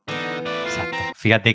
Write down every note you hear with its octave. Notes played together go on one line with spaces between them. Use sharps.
D3 E3 B3 D#4
A3 B4 D5
F4
C4 A#5